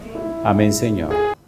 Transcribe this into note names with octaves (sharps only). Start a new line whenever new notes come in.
E4
G#4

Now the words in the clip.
Amén, Señor.